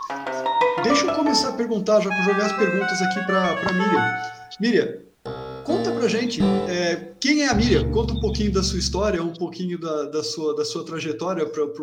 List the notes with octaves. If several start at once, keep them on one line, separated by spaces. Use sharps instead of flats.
C#3
C3
A#5
B4
F4
D5
E5
A4
G#5
G4
E6
C5
F#5
F#5
C#5
D5
C#6
C#5
A4
F#5
C2
A#2 F3
A2 D3 E3 G3
C#2 A#2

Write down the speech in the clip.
Deixa eu começar a perguntar, já jogar as perguntas aqui para a Miriam. Miriam, conta para gente é, quem é a Miriam? Conta um pouquinho da sua história, um pouquinho da, da sua, da sua trajetória para